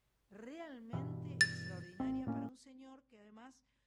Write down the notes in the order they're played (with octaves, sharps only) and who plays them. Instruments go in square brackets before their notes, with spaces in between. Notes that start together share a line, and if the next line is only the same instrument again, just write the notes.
[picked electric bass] G2 B2 E3
[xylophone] A6
[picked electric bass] G#1 C4
A2 A#3 C#4